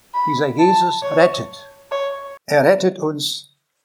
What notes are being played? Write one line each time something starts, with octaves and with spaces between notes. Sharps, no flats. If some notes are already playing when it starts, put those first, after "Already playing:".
B5
A5
C#5
C#5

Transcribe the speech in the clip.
Dieser Jesus rettet. Er rettet uns